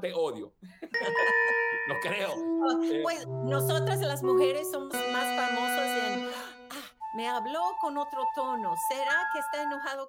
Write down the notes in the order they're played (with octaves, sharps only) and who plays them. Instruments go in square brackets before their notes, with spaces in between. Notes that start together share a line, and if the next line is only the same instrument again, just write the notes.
[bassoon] A#4 [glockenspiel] A#6
[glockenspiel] B5 A6 D#7
[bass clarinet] E4
C3
F#4
[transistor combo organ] B3 F#5
[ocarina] A5
[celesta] F6 G#6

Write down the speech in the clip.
te odio. no creo. Pues nosotras las mujeres somos más famosas en, ah, me habló con otro tono. ¿Será que está enojado